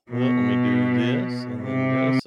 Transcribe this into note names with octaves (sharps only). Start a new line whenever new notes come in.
B2
C3